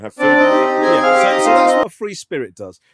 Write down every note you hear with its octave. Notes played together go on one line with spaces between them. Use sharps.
C4 D4 D5
C4 D#4 D#5
G4
D#4
C4 G#4 G#5
C4
F5 F6
G4
D6
D#5 D#6
D#4
C4 F4 F5
C4
D#4 D#5